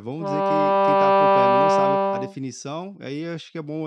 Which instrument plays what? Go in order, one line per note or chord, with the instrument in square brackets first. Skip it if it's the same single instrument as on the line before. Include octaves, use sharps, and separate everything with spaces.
[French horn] G3